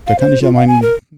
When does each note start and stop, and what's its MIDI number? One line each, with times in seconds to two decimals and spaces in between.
0.07 0.17 77
0.19 0.39 72
0.42 0.51 65
0.55 0.65 77
0.68 0.81 80
0.82 0.92 70